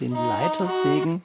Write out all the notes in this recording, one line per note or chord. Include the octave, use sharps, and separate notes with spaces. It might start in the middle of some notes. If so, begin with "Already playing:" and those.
D#4
F#4